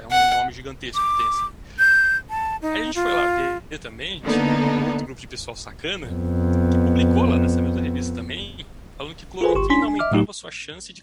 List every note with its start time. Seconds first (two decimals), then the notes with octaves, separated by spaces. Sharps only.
0.11 F#5
0.95 D6
1.79 G6
2.29 A5
2.62 D#4
2.95 F4
4.23 D3 A#3 B3 D#4 A4
6.07 F2 B3
9.41 F4 G#4 A4 B4 C5 G#5
9.55 G1 G4 C6 C#6
9.70 C#4 D4 E4 G#5 C6 B6
9.86 D4 G#5
9.99 D#5 E5 D6 F6
10.11 A2 F#3 A3 D#4 G4